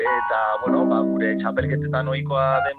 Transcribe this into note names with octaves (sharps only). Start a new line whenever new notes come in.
G#5 A#5 B5 C#6 F#6
G3 C4 E4 D#5
F2 D3
F5 G5 F6